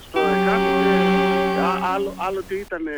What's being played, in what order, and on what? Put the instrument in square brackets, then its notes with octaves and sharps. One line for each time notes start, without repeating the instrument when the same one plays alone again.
[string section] F#3 C#4 [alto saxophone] G4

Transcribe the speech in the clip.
Στο εκάστοτε άλλο, άλλοτε ήταν